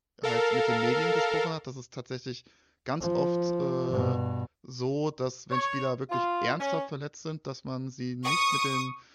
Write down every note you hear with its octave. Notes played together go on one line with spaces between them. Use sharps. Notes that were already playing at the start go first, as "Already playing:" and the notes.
A4 A#4 F5
F3
G2 B2
C#5
F4
C#4
C#6 D#6